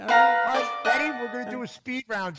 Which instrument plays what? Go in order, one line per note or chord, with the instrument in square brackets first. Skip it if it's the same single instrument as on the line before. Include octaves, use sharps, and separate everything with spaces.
[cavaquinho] B4 F5 A#5
D5 D6
D#5 F#5 A5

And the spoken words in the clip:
All right. All right, ready? We're going to do a speed round.